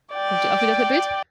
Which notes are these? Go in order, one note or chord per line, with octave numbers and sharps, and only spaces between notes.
D5 G5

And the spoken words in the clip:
Kommt die auch wieder per Bild?